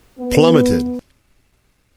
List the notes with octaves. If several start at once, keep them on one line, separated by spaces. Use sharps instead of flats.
B3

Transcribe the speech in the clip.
plummeted.